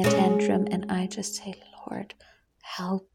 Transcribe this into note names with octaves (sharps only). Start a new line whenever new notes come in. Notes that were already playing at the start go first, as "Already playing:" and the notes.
G#3 C#4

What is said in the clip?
a tantrum, and I just say, Lord, help